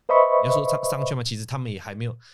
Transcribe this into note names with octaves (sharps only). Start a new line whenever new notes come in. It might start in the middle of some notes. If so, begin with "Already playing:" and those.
B4 C5 D#5 E5 B5 C#6